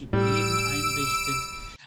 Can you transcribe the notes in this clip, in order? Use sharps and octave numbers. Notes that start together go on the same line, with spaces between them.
A2 G3 E6 D7